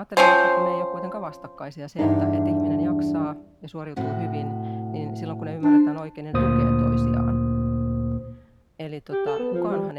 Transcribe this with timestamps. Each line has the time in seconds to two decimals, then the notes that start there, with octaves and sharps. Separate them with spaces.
0.17 F3 C4 C#4 C5
1.99 E2 G2 D4 D#4
3.96 A2 C3 F#4
5.63 D4 C5
6.33 D2 A#2 A#3 C5 D#6
9.12 G4
9.26 A4
9.39 B3
9.54 F3
9.70 G3